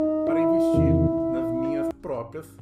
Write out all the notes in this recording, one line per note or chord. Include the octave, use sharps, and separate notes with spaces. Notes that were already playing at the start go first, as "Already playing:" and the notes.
Already playing: D#4
E4
E2 C3 D#3